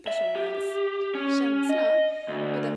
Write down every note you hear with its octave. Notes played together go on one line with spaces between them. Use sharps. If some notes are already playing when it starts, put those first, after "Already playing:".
E5
G4
C#4
D#5
D2